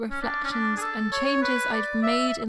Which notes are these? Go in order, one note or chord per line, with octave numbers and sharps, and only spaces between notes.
C#4
D4
C#4
D4
G#4
A4
C#5
B4
D5
E5
E5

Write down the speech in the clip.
reflections and changes I've made in